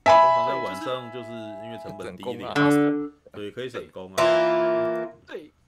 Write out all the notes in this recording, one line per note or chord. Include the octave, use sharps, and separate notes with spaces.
E5 G#5 B5
D3
E3 A#3 E4 F4